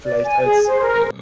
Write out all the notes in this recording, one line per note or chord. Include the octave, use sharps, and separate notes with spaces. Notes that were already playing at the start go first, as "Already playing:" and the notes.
D5
G#5
G#4
C5
A#4